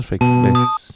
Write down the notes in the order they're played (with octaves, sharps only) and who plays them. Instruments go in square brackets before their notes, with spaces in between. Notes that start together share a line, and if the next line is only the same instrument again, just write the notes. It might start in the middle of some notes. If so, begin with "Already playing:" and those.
[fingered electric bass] B2 [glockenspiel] A5
[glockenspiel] D#6